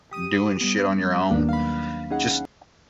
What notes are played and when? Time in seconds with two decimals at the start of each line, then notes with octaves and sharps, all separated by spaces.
0.11 G4 D#6 D#7
0.61 G3 B3
1.31 D#2 D#3 F#3 A#3 B3 D4
1.49 F5 B5
2.10 C#4 D#4 G#4 F#5